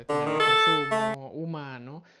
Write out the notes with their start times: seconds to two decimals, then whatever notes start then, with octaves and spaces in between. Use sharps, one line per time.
0.09 D3
0.26 D#3
0.40 A4
0.91 A3